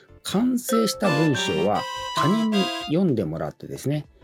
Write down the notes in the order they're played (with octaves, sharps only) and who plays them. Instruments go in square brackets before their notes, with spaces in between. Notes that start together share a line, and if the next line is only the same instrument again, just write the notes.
[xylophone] C5 E6
[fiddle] G#3 A5 [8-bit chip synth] A#3 F4 B4 [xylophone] D5 D6
[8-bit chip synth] F#3 G3 [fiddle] G5 A#5 [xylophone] G6
[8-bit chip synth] C5 [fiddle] B5
[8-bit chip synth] D#3 E4 E5 [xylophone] C6 D6
[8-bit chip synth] E4 C5 G#6 [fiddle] F5 D#6